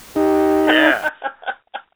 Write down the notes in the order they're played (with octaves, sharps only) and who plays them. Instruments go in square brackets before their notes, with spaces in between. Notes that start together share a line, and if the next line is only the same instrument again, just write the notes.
[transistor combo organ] D#4 [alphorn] G4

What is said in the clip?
Yeah.